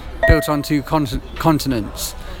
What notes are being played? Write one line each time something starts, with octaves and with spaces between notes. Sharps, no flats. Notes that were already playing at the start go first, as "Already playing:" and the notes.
E5